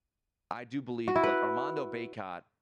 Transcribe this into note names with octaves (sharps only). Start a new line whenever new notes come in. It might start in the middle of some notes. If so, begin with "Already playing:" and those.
F#4
E4
B4